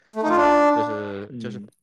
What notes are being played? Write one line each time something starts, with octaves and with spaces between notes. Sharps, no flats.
A3
D#4
F4
D4